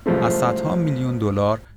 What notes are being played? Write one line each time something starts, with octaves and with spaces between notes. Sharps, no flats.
C2 F#2 F3 G#3 A3 C4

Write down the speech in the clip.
از صدها میلیون دلار